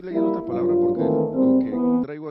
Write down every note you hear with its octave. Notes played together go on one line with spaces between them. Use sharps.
G3 A#3 E4
G2 F#3 F4
D#3 E3 A3 A#3 C4
G#2 G3 C4
E3 B3